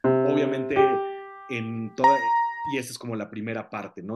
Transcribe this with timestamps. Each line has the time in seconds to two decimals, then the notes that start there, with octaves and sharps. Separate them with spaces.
0.04 C3
0.76 G4
2.04 A#5